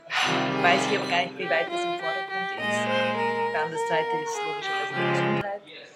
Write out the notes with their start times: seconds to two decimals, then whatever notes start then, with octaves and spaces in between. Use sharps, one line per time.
0.24 C3 D#3 G3 F4
0.54 G#4
1.41 G4
1.70 F4
2.00 G4
2.28 G4
2.59 A#2 G#3 D#5
2.87 C5
3.16 A#4
3.74 A#4
4.34 G#4
4.63 G4
4.91 C#3 F3 G#3 G4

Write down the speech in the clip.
weiß ich aber gar nicht, wie weit das im Vordergrund ist. Dann das zweite ist logischerweise die Gesundheit.